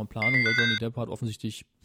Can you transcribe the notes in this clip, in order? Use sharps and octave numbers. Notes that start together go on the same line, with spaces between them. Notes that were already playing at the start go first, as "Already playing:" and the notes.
C7
B6
F#6
G6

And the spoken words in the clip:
in Planung, weil Johnny Depp hat offensichtlich,